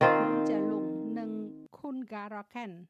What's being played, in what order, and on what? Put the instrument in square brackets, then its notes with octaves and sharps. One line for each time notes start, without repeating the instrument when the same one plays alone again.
[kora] D#3 C4 F4 C5